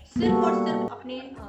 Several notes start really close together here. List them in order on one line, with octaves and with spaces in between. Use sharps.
B3 A#3 A4 F#4 G3